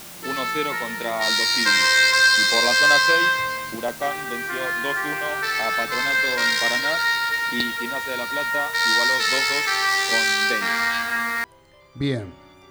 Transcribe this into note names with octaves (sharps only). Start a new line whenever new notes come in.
A4
A#4
A#4
C5
C5
G4
F4
G4
A4
C5
A#4
A#4
A#4
A#4
A#4
A4
G4
A#3
A#3